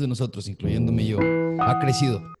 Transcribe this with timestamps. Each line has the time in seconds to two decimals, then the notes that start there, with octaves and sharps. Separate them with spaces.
0.64 E1
1.18 E3 B4 C7
1.59 F#5 D#6